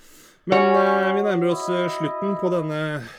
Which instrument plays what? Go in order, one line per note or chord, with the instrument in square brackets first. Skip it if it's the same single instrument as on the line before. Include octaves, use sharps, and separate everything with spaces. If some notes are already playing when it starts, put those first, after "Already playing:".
[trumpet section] G3 C#4 [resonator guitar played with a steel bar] F#4 C#5
[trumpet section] E4 D#5